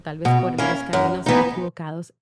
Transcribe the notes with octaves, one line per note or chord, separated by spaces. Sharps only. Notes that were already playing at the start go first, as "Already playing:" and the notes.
B2
A#3 C#4 E4
F#2
E3 B3 D#4